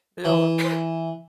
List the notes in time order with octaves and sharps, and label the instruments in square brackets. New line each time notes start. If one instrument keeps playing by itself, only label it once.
[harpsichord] E3